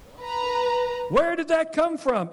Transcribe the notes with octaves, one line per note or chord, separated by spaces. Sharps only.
B4 A#5